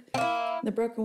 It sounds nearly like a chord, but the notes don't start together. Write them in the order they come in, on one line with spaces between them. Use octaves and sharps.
C4 A#3 E4